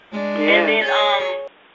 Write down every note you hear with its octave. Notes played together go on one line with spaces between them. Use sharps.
G#3 D4
G#4 C#5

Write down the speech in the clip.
Yeah. and then um